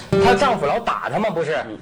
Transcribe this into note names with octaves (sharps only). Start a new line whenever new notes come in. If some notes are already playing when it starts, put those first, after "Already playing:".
G3